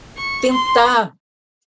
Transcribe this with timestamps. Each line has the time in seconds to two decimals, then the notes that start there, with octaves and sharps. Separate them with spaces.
0.17 C#6
0.51 C6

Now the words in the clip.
tentar